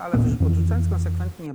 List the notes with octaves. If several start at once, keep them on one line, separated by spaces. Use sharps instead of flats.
D#1 A1 A#2 B3
F2 E3